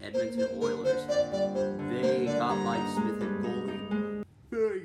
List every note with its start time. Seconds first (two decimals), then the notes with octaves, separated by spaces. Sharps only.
0.13 A#3 C5
0.37 A#3 C5
0.61 D3 A#4
0.84 D3 C5
1.08 F2 D5
1.32 G3 D5
1.55 G2 C5
1.79 D3
2.02 A#3 C5
2.26 D3 D5
2.49 G2 A#5
2.73 D#4
2.97 G#3
3.21 G2
3.44 D#4
3.68 D#4
3.91 G#3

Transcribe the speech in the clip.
Edmonton Oilers. They got Mike Smith at goalie. Very